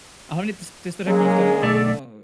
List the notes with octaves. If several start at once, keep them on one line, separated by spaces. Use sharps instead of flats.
F#3 G#3 A#3 C#4 G#4
B1 A3 A4 D5